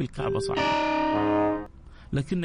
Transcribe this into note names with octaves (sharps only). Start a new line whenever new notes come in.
G4
D#4 D5 A#5
G#2